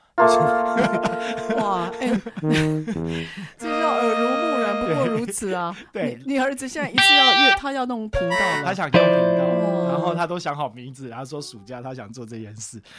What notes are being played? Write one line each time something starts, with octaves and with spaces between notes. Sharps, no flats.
A3 A#3 F4
D#3
E2
A#3 D#5
G4
A#4 C#5 F5
A3 A#5 B5
F#4
F3 E4 C5 D5